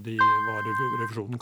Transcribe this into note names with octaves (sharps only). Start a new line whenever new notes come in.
C6 G6